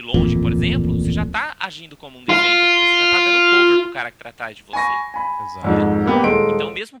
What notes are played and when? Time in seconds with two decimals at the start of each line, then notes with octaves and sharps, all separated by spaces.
0.14 D1 A1 F2 A#2
2.29 F4 F5
4.73 G#5 B5 C#6 A#6
5.14 G#5 B5
5.62 G#1 F2 G#2
6.06 A#3 B3 G4 B4
6.23 D#1 G#3 D#4 A4 C6 D7